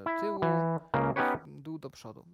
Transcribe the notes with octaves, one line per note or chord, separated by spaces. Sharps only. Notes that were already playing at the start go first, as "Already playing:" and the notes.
E4
E3
C#2 C#3 A#3
B3 C#4 D#4 G4 B4 C#5